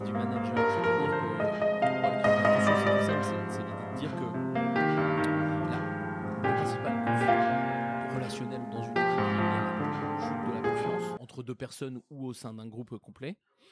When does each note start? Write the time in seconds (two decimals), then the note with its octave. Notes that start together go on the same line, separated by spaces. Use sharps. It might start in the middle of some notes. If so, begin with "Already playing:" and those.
Already playing: G#2 G3
0.15 A#3
0.36 A#3
0.56 G2 A#4
0.77 F3
0.84 A#4
0.98 D3
1.06 A#4
1.13 C5
1.20 F3
1.40 G#3 D#5
1.61 G#3 D#5
1.82 C3 F5
2.03 G#3 F5
2.24 G#2 D#5
2.45 G#2 D#5
2.66 G3 D5
2.87 G#2 D5
3.08 G2 C5
3.29 F3
3.51 G#3
3.71 G2
3.92 C3
4.13 F3
4.34 C3
4.55 A#3
4.76 D#3 G4
4.97 G2
5.18 D#3
5.39 G2
5.60 F3
5.81 G#3
6.02 F3
6.23 G#2
6.44 A#2 G4
6.65 A#2
6.86 A#3
7.07 A#2
7.21 G4
7.28 A#3 F4
7.49 C3
7.70 A#3
7.92 C3
8.12 G#3
8.33 G#3
8.54 G#3
8.76 A#2
8.96 F3 G4
9.18 G#2
9.38 F3
9.59 G#2
9.80 D3
10.02 D3
10.22 A#3
10.43 G3
10.64 A#2 G#4
10.85 F3